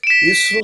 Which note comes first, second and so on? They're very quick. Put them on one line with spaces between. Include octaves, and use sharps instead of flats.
D7 E7 B6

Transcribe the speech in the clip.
isso.